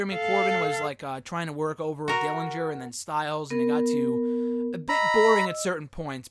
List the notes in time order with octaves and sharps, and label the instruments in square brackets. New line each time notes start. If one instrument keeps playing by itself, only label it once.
[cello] A4 F5
[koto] F#4 A#4
[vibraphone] B3 A#4
[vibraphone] D#5 E6 [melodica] A#5 B5